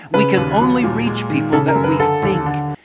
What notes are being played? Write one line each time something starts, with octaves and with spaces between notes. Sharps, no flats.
C#3 B4
D#2
F#3
A#2
G#3
D#3
C#3 A4
A#4
F#2
B4
D3 A4
D#2
D3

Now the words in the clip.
We can only reach people that we think